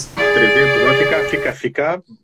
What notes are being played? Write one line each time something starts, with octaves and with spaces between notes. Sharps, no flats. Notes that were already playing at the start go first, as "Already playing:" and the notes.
G#4 D5